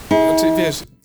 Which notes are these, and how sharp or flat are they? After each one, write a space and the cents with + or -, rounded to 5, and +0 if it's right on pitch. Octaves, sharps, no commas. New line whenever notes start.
E4 -45 G#4 -5